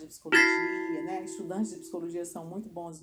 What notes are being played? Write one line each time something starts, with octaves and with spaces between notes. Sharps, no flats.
E4 F#4 G#6 A6 B6 C7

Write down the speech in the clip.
de psicologia, né? Estudantes de psicologia são muito bons